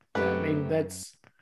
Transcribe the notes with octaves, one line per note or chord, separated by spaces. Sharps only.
F#2 A3 C4 G4 B4